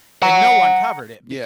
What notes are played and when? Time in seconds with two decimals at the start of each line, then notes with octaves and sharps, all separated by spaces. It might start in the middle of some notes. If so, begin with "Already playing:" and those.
0.23 F#5 A#5